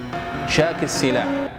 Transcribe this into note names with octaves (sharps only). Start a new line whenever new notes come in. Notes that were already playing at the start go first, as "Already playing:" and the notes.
Already playing: B2
G#1 F4
D3
F3
G#1
F#2
D4
F#2
C#4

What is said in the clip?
شاك السلاح.